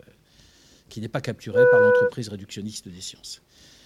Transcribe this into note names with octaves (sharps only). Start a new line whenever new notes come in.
B4